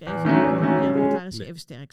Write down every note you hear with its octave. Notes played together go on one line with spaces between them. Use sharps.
E2
D#3 A3 C#4 F#4
E2
D#3 A3 C#4 F#4
C#3
G#3 C#4